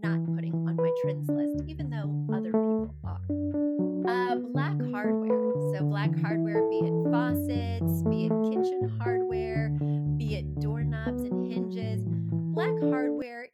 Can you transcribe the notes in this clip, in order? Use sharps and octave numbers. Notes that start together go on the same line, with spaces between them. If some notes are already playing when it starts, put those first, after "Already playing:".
E3
E3
E3
B4
D3
D4
D2
D3
D3
A3
A3
D2
F#2
D4
D4
F#3
F#4
B3
D3
B3
A3
B4
D3
D3
E3
E4
A4
E3
D4
F#2
F#2
E3
A3
A3
F#4
A2
F#4
D2
D3
D3
D2
D2
D3
D2
B3
F#3
F#3
A2
E3
E3
A4
D4